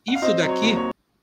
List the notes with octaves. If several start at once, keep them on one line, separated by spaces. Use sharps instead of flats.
F#5
F5
C4 C5 D#5
F#3
C#5
D#2
C#5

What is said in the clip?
Isso daqui